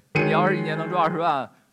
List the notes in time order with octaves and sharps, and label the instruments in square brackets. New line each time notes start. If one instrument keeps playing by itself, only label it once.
[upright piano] D#3 F#3 G#3 C#7 D#7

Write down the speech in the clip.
“你要是一年能赚二十万”，